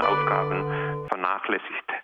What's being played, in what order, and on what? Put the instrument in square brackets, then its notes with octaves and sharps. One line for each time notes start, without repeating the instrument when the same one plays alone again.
[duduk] D3 [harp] B4 D5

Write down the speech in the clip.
Aufgaben vernachlässigt